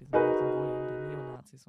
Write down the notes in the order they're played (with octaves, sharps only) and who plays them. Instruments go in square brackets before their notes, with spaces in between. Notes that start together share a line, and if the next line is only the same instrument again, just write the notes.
[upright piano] D#4 F#4 G#4 A#4 B4